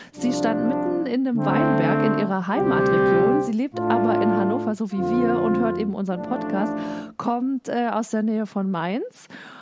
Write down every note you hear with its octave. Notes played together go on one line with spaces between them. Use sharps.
C2 C3 F3 D4
D3 A3 C4
D2 C3 G3 C4 G4
A2 A3 D4 F4
F2 D3 A3 C4 F4
A1 A2 F3 A3 D4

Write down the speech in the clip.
Sie stand mitten in einem Weinberg in ihrer Heimatregion. Sie lebt aber in Hannover, so wie wir, und hört eben unseren Podcast. Kommt äh, aus der Nähe von Mainz